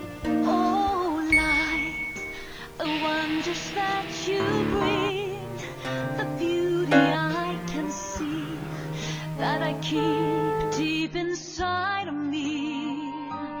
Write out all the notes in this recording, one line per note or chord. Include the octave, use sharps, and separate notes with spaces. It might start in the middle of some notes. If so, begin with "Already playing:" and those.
A#3 D#4
C#7
E3 D#4
D2 A2
B1 D#4 C6
C3 C4
C4 C#4 B4 D5 F5
C#2
A3 C#4
G#2 A4